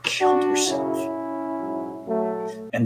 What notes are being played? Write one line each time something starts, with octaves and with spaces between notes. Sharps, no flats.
D4 F#4
F#2 C#3 F#3 C#4 E4
G#2 F#3
F#3 A3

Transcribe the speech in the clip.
killed herself. And